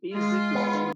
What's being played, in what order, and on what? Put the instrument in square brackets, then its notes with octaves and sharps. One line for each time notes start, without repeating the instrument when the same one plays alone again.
[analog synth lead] G#3 [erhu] F4
[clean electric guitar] B3